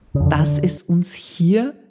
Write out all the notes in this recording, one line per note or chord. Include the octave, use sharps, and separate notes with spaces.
C#3
F2
D3